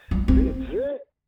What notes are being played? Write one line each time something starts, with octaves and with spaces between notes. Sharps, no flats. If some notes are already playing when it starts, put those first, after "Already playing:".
G3
C4